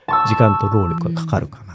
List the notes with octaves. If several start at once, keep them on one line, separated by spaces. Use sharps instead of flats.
A5 C#6 E6